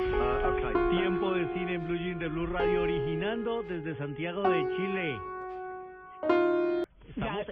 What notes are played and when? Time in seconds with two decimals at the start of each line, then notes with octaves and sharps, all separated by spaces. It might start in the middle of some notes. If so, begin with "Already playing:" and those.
Already playing: F#4
0.13 G#4
0.44 F#4
0.75 F4
2.59 G#4
4.45 F#4
6.23 D#4
6.29 F4